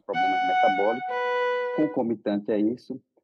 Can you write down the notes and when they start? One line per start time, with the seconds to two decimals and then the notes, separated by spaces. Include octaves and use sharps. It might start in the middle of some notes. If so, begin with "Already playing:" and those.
0.14 F#5
1.10 B4